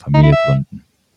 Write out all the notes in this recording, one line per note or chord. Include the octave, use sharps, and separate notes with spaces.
D#4
E4
E5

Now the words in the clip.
Familie gründen.